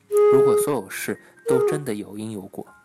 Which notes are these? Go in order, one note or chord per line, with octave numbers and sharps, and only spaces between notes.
G#4
A#4
G#4
F#4